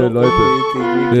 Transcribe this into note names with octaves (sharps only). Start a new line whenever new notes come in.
A4 C#6
B3 F4